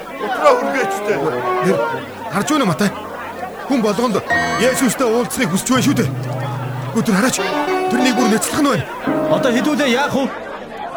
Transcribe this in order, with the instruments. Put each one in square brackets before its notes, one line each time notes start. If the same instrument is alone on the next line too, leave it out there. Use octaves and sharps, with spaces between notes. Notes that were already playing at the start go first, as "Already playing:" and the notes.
[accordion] B4
C#4
G4
G#3
C#3
B2
F#4
E3
A#4
C3
[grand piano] E2 [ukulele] F5 [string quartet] B5 C#6 G6 [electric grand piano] A#6
[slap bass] B2 D3 D#3
[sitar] F#3 G4
D4
F#4
D4
C4 F#4
[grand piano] D3 G#3 C4 C#4 D#4 E4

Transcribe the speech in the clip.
утраа хүргээчтэй. Тэр харж байна уу Матай? Хүн болгонд Есүстэй уулзахыг хүсч байна шүү дээ. Өдөр хараач. Тэрнийг бүр нэцлэх нь байна. Одоо хэдүүлээ яах вэ?